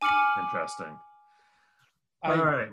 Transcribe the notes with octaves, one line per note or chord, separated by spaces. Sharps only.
G#5 D6 F6 C#7 F#7